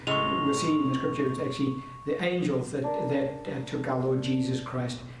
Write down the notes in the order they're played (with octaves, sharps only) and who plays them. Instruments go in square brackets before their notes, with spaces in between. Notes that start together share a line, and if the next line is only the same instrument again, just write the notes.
[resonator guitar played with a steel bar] A2 C#3 G#3 [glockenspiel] C#6 F7
[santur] D4 A#4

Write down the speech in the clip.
we're seeing in the scripture it's actually the angels that, that uh, took our Lord Jesus Christ